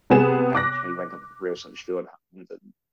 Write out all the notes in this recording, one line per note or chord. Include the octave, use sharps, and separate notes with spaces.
C3 B3 G#4 E7
D6 F#6 A#6